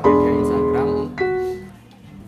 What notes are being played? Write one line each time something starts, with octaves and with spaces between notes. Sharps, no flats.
E1 G#3 D4 G#4 B5 C6
F#4 B6